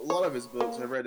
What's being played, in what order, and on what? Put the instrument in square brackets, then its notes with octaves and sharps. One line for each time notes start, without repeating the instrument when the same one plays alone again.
[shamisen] C#5
A#3